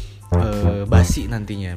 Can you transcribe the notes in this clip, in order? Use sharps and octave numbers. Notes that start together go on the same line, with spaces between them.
F2
F2
F2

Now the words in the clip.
eh, basi nantinya.